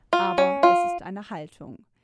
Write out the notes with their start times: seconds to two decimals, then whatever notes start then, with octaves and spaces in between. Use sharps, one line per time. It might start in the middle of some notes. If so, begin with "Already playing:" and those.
0.13 F4
0.38 C#4
0.63 F4